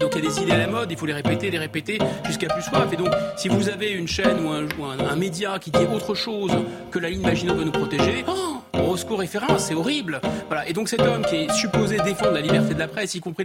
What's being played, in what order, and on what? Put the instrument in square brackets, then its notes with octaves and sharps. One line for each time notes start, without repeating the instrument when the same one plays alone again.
[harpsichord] C5
A#4
G#4
G4
A#1 G#2 F3 D4 F4
A#1 G#2 F3
C2 C3 D#3 G3
F5 G#5
D#5 G5
G#5
C2 C3 D#3 G3 D#5 G5
D#5
D5 F5
A#1 A#2 G3
A#1 A#2 G3 C5 D#5
D#2 D3 F3
D#2 D3 F3 G#4 C5
C2 A#2 F3
C2 A#2 F3
G4 A#4
G4 A#4
F2 C3 F3 F4 G#4
F2 C3 F3
D#2 D#3 G3 G4 A#4
D#2 D#3 G3
D#2 D3 F3 G#4 C5
D5 F5
D#5 G5
D#2 D3 F3 F5 G#5
D#5 G5
F5
C5 D#5
D2 C3 D#3 G3 A#4 D5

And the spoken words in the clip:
Donc il y a des idées à la mode, il faut les répéter, les répéter jusqu'à plus soif. Et donc, si vous avez une chaîne ou un, un, média qui dit autre chose que la ligne Maginot va nous protéger, oh, Roscoe référence, c'est horrible. Voilà. Et donc cet homme qui est supposé défendre la liberté de la presse, y compris